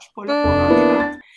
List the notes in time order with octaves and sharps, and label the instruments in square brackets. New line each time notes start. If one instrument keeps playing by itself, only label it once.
[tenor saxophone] D4
[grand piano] F1
A#3 B3 E4
A6